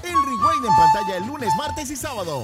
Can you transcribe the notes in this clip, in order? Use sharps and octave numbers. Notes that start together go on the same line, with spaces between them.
C#6
D6
A5
A5